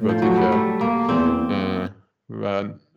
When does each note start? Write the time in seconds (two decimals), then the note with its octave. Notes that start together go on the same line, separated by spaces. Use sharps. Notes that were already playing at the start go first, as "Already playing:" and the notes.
Already playing: A2
0.09 F3
0.22 F#3
0.38 G3
0.52 A3
0.81 A#3
1.09 E2 C4